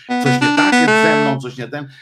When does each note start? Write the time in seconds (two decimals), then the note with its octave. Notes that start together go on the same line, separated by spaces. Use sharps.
0.10 B3
0.25 B3
0.41 D4
0.57 D4
0.72 B3
0.88 A3